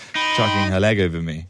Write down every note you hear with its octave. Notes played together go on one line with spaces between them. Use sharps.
D#4 G5 B5 C6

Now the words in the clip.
chucking her leg over me.